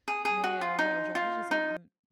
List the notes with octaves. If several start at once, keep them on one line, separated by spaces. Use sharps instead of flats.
G#4
G#4
F#4
F4
D#4
F4
D#4